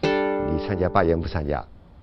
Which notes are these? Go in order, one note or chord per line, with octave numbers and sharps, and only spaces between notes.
G3 D4 A4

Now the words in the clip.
你参加罢演不参加？